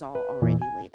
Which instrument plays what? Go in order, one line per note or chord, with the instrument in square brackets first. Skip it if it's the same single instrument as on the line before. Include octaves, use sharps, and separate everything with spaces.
[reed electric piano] B4
E2 A#2 E3
G#5